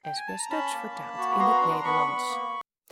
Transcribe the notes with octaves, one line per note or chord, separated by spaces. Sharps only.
G5
G#5
A5
A#5
C#4 A5 B5
A#3
A#3
F#4
B5
B3 A#5 C6
D4 A#5 C6
B3 B5 C#6
B3
A#3